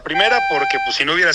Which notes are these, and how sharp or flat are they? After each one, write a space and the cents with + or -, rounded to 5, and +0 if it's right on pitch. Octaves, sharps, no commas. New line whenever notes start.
G5 +5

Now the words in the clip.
primera, porque pues, si no hubiera